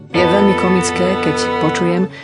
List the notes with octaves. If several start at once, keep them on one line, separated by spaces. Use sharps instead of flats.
F2 B3 A4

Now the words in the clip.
Je veľmi komické, keď počujem,